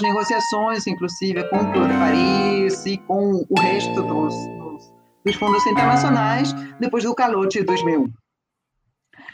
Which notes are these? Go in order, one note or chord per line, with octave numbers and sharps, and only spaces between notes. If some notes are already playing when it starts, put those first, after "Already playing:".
A#5
A4 C5 D5
G2 A3 D#4 A5 A#5
C4 D4 A#4 D5
F4 F#5 G6 C#7
D#3 G#3 B3
A#1 A5
C#7 G7
B5
C#3 F#5 C7
A#4